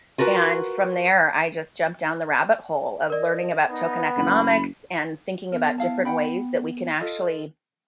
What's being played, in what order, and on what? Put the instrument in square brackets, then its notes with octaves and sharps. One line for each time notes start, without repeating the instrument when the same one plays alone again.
[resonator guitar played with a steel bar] F4 F#4 A#4 B4
[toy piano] A#4 D5 [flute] D#5
[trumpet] B3 [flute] D#4
[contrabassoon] F#1 [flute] B5
[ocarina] B3 [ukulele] A#4
[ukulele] E4 F5 A5
F#5 G5 B5
F4 A4 D#5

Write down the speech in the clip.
and from there, I just jumped down the rabbit hole of learning about token economics and thinking about different ways that we can actually